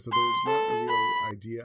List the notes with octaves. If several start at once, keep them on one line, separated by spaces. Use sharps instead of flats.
C6
A4
B5